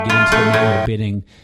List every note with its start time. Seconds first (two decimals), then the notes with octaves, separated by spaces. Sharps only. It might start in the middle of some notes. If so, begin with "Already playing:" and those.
Already playing: A3
0.09 F4
0.32 A3
0.54 A2